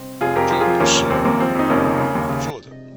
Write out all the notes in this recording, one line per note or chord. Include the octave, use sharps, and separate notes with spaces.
F1 F4 G#4
F2 G4 A#4
F3 G4 A#4
F4 G#4
F3
D#2 A#3 C#4
F1
D#2 C4
D#2 A#3
F3 C4
F2 D#4
F1 A#3 C#4
C#3
C#3
D#2
C#3